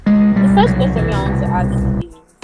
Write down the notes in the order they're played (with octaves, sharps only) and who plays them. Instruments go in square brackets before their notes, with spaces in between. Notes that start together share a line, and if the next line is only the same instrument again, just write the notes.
[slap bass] C2 G#3
B2 G3
C2 F#3
B2 E3
C2
B2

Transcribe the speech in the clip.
the first question I want to ask is: